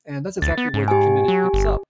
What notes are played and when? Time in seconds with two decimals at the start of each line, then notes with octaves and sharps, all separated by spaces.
0.42 D2 A6
0.58 B3
0.74 G#2
0.88 G4 G#5
1.28 F#3
1.54 G1